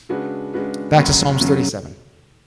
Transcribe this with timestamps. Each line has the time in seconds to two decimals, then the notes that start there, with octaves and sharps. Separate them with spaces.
0.09 C#3 G#3 D4 F#4 B4
0.54 C#3 G#3 D4 F#4 B4
0.97 F#1 F#2 C#3 F#3
1.41 F#1 F#2 C#3 F#3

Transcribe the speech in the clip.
Back to Psalms 37.